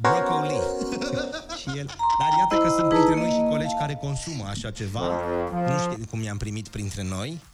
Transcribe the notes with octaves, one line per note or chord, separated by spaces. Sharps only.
B3 C#4 F#4 A#4 C5 C#5
A#5 C6
G5 A#5
E4 C5 D#5 B5
D#4 E4 G#4 B4 A5 A#5
A#3 D#5
F5 A5
F2
F3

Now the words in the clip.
Broccoli. și el. Dar iată că sunt printre noi și colegi care consumă așa ceva. Nu știu cum i-am primit printre noi.